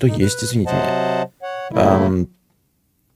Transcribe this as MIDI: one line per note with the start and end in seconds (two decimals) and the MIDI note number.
0.07 0.16 50
0.07 0.16 63
0.22 0.51 71
0.66 1.22 48
0.66 1.22 54
0.66 1.22 72
0.66 1.22 75
0.66 1.22 78
0.66 1.22 81
1.43 1.68 73
1.43 1.68 78
1.72 2.07 45
1.72 2.07 49
1.72 2.07 54
1.72 2.07 57
1.72 2.07 58
1.72 2.07 64